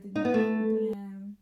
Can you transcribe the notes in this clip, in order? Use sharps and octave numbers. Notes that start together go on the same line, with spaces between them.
D#4
B3
A3